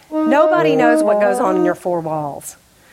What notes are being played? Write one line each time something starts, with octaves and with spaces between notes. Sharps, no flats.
D#4
D#4
D#3
D#4
G#3
B3
D#4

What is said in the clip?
Nobody knows what goes on in your four walls.